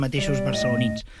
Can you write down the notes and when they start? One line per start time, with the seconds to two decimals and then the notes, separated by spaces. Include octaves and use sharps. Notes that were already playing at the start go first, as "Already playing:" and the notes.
0.18 G3 D5
0.53 A2 D#5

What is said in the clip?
mateixos barcelonins.